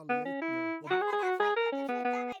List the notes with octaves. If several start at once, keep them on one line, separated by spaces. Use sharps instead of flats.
B3
C#4
E4
F#4
G#4
G#4
F#4
G#4
A#4
C#4
B3
B3